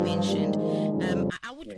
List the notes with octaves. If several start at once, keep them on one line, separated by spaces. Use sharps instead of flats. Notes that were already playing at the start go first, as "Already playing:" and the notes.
Already playing: G2 F3
G#2 D#3 G3 A#3
F3 G#3
F2 C#3 F3 G3